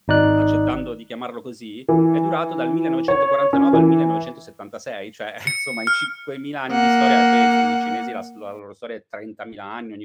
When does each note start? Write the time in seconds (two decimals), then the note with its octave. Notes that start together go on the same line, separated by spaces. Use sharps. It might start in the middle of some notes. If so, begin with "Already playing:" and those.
0.08 G#1 D#4 D5 F#6
1.88 E3
3.08 C#5
3.53 C#4
3.73 E3
5.47 C#7
5.87 F6
6.69 A#3 F#5